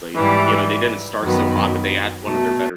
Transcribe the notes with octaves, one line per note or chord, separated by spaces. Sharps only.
G#2 E3 G3
F#2 D#3 F#3 B3
B2 F#3 A3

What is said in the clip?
They, you know, they didn't start so hot, but they had one of their better